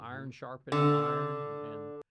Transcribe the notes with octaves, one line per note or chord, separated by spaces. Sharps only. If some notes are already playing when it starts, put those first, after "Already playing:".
D3